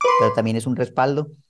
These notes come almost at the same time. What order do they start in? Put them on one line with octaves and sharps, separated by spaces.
D6 B4 C6